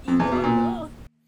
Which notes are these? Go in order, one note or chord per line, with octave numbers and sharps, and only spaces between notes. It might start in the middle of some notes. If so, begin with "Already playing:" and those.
F2
E2
B2
A#2